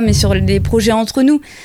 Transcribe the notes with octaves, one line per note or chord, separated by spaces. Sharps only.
F#1 D2 G2 C3